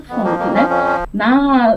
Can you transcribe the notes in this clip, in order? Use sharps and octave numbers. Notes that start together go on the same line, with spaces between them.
F2 B3
F3 A#3
F2 A#3
F3 C#4
F2 C#4
F3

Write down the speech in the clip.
fonte, né? Na,